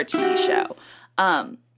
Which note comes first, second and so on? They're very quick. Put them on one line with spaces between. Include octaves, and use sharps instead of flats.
E4 G4 F#4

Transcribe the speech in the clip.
a TV show. Um,